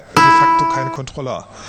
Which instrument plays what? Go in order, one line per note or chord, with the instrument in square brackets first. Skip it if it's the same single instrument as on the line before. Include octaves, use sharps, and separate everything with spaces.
[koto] E4